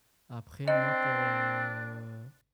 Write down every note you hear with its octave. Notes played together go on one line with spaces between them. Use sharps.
C4 D4 D#5